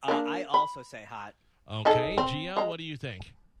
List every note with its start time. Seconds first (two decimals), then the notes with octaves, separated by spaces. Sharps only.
0.08 A#3 D4 A#4
0.54 B5
1.85 D#4 G#4 A4
2.18 C4
2.57 G#3 A#5